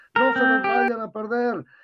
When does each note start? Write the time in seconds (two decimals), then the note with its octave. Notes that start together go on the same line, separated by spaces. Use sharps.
0.16 A#4
0.36 C4
0.64 G4